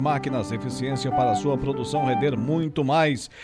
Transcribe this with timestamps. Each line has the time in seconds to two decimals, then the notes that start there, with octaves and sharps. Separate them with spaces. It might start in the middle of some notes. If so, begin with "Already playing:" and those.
Already playing: C3 G3 D4
0.09 G4
0.29 D4
0.50 G3
0.71 C3
0.91 G4
1.11 D4 F#5
1.32 G3
1.54 C3
1.73 A4
1.94 D4 G5
2.15 G3
2.36 C3